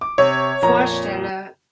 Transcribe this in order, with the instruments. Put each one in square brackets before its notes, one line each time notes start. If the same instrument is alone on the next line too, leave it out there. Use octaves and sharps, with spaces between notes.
[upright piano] D6
[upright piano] C3 [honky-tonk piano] C#5
[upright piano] F2 A#2 A#5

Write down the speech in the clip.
vorstelle,